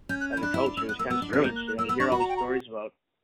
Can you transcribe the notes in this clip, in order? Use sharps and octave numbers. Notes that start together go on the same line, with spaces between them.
C#4 G6
F#6
G6
E4
D4 F#6
E4
D4
C#4 E6
B3 F#6
A#3 E6
B3 E6
D4
C#4
A#3 G6
F#6
F#6
A#3 E6
B3 E6
D4 C#6
F#4 B5
A#5
G5
A#5